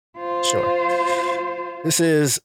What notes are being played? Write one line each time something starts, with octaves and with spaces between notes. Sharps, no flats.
F4 C5